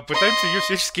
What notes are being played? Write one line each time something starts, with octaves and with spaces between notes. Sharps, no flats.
D#5 C6